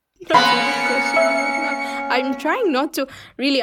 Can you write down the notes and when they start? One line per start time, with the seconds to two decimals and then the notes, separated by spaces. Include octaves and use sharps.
0.34 A#3 B3 C#4 F5 B5 C6 C#7
1.16 E5